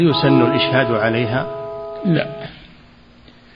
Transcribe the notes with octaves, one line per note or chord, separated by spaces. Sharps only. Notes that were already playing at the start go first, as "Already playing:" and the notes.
E4 G#4 A4